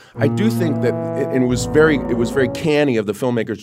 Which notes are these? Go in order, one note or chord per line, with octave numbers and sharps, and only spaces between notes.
A#2
E3
A1 E2
F#3
C#4